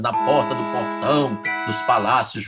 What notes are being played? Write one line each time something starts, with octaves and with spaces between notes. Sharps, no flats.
G#3 E4 A5
E4 F#5 B6 D7